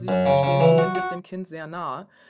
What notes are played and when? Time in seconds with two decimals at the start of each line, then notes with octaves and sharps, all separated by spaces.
0.08 F#2
0.26 C#3
0.43 C#3
0.60 E3
0.78 F#4
0.95 F#4